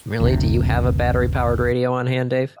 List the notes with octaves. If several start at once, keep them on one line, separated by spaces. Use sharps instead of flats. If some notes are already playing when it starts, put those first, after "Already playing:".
F#1 D2 C3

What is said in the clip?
Really? Do you have a battery powered radio on hand, Dave?